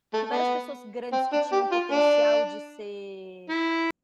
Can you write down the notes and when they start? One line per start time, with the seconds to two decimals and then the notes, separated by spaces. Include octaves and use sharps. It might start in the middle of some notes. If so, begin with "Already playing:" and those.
0.14 A3
0.32 B3
1.13 C4
1.33 D4
1.52 G4
1.72 F4
1.91 D4
3.50 E4